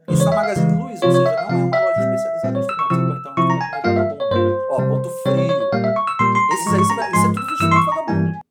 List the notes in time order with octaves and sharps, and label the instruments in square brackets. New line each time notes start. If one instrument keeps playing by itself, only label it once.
[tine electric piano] E2 C#3 E3 G#3 C5
C#5
E5
F5
E2 C#3 E3 G#3
C3 F3 C4 F4 C#5
C#5
E5
F5
C3 F3 C4 F4 F5
E5
A#2 G3 C4
A#2 G3 C4
C#5
E6
C#6
C3 F3 C4 E4 E6
C3 F3 C4 E4 C#6
A#5
G#5
F5
G2 G3 A#3 F4 F5
E5
C#5
G2 G3 A#3 F4 C5
C3 G3 C4
C3 G3 C4 C#5
C#5
C#5
C#5
A#2 G3 A#3 F5
E5
C#6
E6
A#2 G3 A#3 C6
C6
A#5
G#2 F3 G#3 C#6
C#6
A#5
G#5
G#2 F3 G#3 C6
E6
E6
G2 E3 G3 A#3 E4 E6
C6
C#6
A#5
G2 E3 G3 A#3 E4 G#5